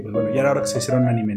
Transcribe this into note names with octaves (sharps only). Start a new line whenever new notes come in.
G#2 D#3 C#5
C5
C#5
D5
E5
F5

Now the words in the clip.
pues bueno, ya era hora que se hiciera un anime,